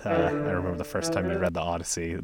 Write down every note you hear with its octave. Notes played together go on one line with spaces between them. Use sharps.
E3
D3
E3
F#3
G3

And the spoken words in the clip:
Uh, I remember the first time you read the Odyssey.